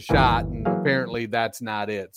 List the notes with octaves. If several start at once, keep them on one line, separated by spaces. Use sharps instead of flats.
G1 D#2 E3 A#3 G#5
E3 F#3 A#3 G#4 F5